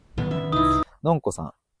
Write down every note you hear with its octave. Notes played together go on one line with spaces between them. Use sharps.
A2 D#3 F#3 B3
D#3 F3 C#4 E5
C2 G2 D#4 E4 D#6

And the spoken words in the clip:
のんこさん、